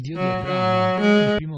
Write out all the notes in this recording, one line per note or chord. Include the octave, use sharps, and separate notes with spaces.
F#3
F#3
G#3